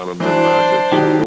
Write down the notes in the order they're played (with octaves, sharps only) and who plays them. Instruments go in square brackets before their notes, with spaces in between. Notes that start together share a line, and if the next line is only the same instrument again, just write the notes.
[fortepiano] E3 F#3 [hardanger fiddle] D4 C5
[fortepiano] D#3 F#3 G4